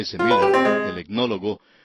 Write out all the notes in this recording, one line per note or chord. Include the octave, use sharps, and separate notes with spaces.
F4
B4
G4
C4
G#3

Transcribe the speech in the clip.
S. Miller, el etnólogo,